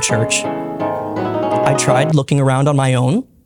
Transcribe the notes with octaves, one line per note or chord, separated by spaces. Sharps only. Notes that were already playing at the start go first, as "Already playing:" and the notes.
Already playing: A4 B4
C#3 G#3 B3
C#3 E3 A3
G#2 D#3 A3
A2 F#3 B3 B4
E4
D#4
C#4
B2 G#3 B3 D#4
F#4
D#5
D#3 G#3 B3 E5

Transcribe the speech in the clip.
church. I tried looking around on my own